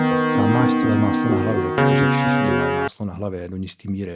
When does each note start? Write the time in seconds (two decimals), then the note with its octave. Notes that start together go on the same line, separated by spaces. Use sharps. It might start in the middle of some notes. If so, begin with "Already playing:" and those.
Already playing: D#3 B3
0.11 B4
0.35 B3
0.59 B3
0.83 B3
1.06 B3
1.29 F#4
1.54 F#4
1.78 C#3 B3
2.01 B3
2.25 B3
2.48 F#4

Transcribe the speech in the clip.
Sám máš tvé máslo na hlavě, protože všichni mají máslo na hlavě do jistý míry,